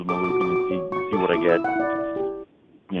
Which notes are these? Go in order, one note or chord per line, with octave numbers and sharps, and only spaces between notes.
A4 D6
D6
F#4
D6
F#4 D6
C#5
F#4 C#6
A4 D6
E4 D6
E6
E4
F#5
E4 D5
E4 D5
G4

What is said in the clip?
a Moluccan and see see what I get. You